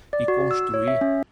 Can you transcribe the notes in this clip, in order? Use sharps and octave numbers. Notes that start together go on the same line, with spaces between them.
D5
F#4
E6
C#5
E5
C#4